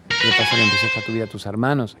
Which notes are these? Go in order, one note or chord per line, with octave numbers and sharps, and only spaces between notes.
A#4
B4
F#4
G#5
C5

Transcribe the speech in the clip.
Y de paso le embellezcas tu vida a tus hermanos.